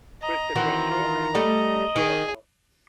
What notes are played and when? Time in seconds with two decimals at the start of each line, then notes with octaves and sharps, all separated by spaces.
0.22 D#5 A#5
0.55 D#3 E3 C4 F#4
0.91 F4
1.35 G3 A3 D#5
1.96 D#3 G#4